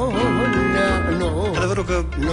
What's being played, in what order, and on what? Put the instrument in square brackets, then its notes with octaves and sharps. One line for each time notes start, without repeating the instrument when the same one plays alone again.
[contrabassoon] A#1 [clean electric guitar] C4 A4 B5 [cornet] G#4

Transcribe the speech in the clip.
Oleano Adevărul că,